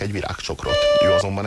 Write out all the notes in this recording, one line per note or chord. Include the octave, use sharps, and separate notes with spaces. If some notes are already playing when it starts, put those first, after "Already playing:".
D5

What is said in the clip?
egy virágcsokrot. Ő azonban